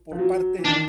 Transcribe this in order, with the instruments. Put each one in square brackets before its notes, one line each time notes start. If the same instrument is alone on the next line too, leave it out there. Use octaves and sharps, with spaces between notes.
[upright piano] F3
F#3
E3
[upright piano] D#3 [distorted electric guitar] D4